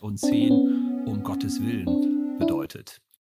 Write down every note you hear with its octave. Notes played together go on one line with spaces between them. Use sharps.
C4 D4
C4
B3 C#4
C4 D4
D4 E4